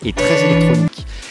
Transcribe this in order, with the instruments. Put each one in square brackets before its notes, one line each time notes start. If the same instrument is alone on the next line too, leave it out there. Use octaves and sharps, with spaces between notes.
[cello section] E3 D4 [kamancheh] B4 C#5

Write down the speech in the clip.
et très électronique.